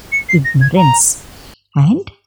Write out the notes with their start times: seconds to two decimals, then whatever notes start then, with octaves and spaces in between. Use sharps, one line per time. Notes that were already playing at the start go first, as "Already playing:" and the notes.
0.12 C#7
0.29 C7
0.45 A#6
0.61 G#6
0.77 A#5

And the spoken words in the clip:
ignorance. And